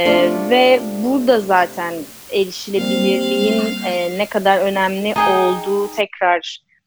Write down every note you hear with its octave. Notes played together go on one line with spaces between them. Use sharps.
C3 A3 D4 F4
G3 A#3 C4 F5
D#4 G#4 G5